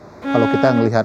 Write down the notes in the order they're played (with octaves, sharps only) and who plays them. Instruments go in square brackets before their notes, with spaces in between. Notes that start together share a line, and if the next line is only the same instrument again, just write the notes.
[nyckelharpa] C#4